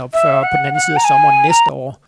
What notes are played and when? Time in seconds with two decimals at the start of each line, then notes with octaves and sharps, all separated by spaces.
0.14 E5
0.43 F#5
0.74 F#5
0.97 A#5
1.04 G#5
1.50 A#5